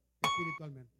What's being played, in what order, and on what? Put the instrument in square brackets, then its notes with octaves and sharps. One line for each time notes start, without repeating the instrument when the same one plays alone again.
[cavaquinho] C#6